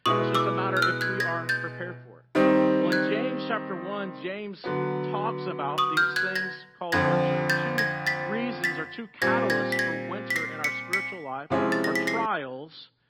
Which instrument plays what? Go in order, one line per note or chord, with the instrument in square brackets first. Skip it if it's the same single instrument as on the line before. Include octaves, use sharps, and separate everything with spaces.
[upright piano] B2 G#3 B3 E4 [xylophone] C#6 D#6
[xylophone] D6 E6
F6
E6 F#6
F#6 G#6
G#6 A#6
G6 A6
[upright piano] D#3 G3 C4 D#4
[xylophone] F#6 G#6
[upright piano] D3 F#3 B3
[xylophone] C#6 D#6
F6 G6
F#6 G#6
G#6 A#6
[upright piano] F2 D3 F3 [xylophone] G#6 A#6
[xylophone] G6 A6
G#6 A#6
A6 B6
A6 B6
[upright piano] A#2 G3 C4 [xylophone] G#6 A#6
[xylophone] G#6 A#6
B6
G#6 A#6
B6
A#6 C7
B6 C#7
B6 C#7
[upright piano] C3 F3 G#3 C#4 E4
[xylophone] A6
A#6
B6
A#6 C7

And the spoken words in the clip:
It's just a matter if we are prepared for it. Well, in James chapter 1, James talks about these things called winter. Two reasons or two catalysts for winter in our spiritual life are trials